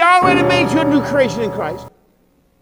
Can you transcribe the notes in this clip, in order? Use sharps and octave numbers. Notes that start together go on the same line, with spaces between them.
D#1 B2 C#4 D4